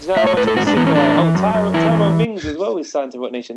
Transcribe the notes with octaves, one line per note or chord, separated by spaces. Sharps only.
A2 E5
C#5
A2 B4
A4
G#2 F#4
D4
E3 B3
C#4
A2 D4
E3
F#2
F#2
E3 E4
G#2